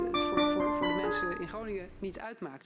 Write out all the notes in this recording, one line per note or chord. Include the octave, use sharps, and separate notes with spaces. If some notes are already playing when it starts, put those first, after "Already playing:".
Already playing: F4
D4 D6
D4 D6
D4 C6
D4 B5
G#4